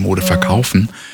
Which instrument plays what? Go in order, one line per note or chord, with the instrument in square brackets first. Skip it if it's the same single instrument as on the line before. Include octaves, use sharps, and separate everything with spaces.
[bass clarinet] F#3